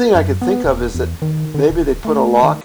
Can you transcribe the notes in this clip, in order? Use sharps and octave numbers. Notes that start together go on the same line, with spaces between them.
F#2
B3
E1
E2
D#3
D3
D1
A3
D#3